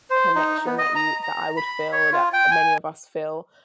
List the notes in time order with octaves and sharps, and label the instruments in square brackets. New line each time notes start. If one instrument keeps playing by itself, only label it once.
[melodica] C5
D#4
B3
D#5
A#5
A#5
B5
C#5
F4
G5
G#5